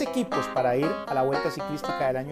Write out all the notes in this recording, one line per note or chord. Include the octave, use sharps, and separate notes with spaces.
E3
G#3 C4 D#4 G4
E3
G#3 C#4
A#3
C#4 F#4 A#4
G3
C4
F4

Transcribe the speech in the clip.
equipos para ir a la vuelta ciclística del año